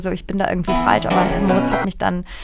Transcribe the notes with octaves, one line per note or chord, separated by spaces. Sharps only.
E3 B3 E4
E3 F#3 G3 C4 D4 F4
C#3
B2 C#4 B4
F#4 A#4 B4 E5 F5 G5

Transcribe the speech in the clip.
so, ich bin da irgendwie falsch. Aber Moritz hat mich dann